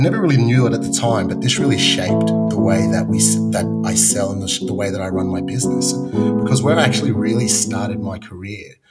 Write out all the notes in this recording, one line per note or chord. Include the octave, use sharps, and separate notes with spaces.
C#3 F#3 A3
C#3 F#3 A3
C#3 F#3 A3
C#3 F#3 A3
A2 E3 A3 E4
A2 E3 A3 E4
A2 E3 A3 E4
A2 E3 A3 E4
C#3 F#3 B3
C#3 F#3 B3
C#3 F#3 B3
C#3 F#3 B3
A2 G#3 B3
A2 G#3 B3
A2 G#3 B3
A2 G#3 B3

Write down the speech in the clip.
never really knew it at the time, but this really shaped the way that we that I sell and the, the way that I run my business because where I actually really started my career